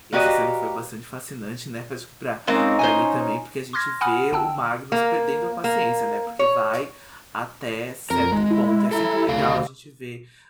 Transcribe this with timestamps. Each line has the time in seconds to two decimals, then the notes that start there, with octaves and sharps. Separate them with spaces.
0.13 A#3 F#4 G4 B4 D5 D#5
2.47 G#3 A#3 C4 C#4 D#4
2.79 C5 D#5 G#5
3.73 C6 D6 F6 G#6 A#6
4.01 F#5 G#5 B5 D#6 F6
4.32 G1 G5 A5 E6
4.92 A#3
5.64 A#3
6.39 C#5
8.10 F2 A#4 A#5
8.32 G#1 G#3
8.51 E4
8.91 A4 A#5
9.29 D2 C#3 A4 F5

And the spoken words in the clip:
E essa cena foi bastante fascinante, né? Acho que pra, pra mim também, porque a gente vê o Magnus perdendo a paciência, né? Porque vai até certo ponto. É sempre legal a gente ver